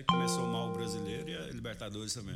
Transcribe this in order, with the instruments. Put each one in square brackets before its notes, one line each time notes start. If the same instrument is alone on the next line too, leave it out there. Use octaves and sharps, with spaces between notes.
[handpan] F3 [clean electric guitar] A#4 G5 C6